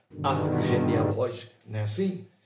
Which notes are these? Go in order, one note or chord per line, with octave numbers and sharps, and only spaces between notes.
G2 B2 D3 D#3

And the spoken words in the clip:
árvore genealógica, não é assim?